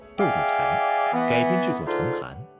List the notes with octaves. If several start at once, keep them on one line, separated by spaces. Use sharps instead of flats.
G#4 D5 E5 F5 G5 G#5
E3 B3
G#2 D3 D#4 F4